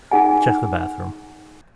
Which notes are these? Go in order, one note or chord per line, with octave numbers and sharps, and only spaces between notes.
D#4 G#4 F#5 G#5